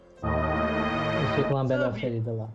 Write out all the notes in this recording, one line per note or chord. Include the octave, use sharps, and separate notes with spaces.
D#2 A2 D#5